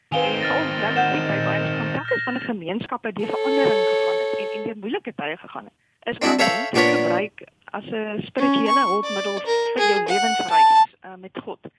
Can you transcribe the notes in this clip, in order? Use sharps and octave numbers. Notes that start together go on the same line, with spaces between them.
D#3 C4 B4 F5 G#5 F7 G7
F6 A6 A#6
F#5 G6 E7
A#2 D#5
F6 A#6
A4 C#5
C4 D4 E4 F#4
A4 C#5 E5 F5 G5 B5
A#2 B3 D4 A#4 C#5 B5
C#4
C#6
D5
A#4
G#4
F#5
A5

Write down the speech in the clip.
En veral nou in die tyd baie interessant, telkens van 'n gemeenskap het deur verandering gegaan het en en deur moeilike tye gegaan het. Is labirinte gebruik as 'n spirituele hulpmiddel vir jou lewensreis uh, met God.